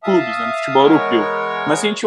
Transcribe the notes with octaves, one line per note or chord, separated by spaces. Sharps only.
E5 F5 A5 D#6
E3 G#3 B3 A#4 C#5 C#6